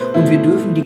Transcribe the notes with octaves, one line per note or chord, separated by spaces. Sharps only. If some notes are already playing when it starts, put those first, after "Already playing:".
Already playing: B2 A3 B4 C5
B2 A3 E4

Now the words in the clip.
Und wir dürfen die